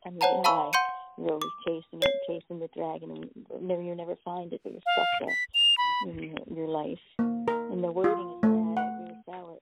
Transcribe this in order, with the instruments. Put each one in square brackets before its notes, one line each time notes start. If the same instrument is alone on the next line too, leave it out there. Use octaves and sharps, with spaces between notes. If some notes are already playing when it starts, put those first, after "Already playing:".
[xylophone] C5 C#5 F#5 A5 A#5
F5 A5 B5 C#6 E6
F#5 C6 G6 C#7 D#7
D6
C#5 C7
[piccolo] F5
B6
F7
B5
[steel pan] A#3
A#4
F4
A3
F#5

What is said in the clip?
time you get high, you're always chasing it, chasing the dragon, and never you never find it, but you're stuck there in your, your life. And the wording is sad. I agree with Sal.